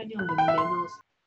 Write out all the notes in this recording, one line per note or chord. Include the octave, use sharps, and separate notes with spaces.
F#6
B5
G5
E5
C6